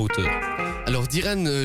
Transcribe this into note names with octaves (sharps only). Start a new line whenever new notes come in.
A#4
G#3 B3 G#4
G4
F3 G#4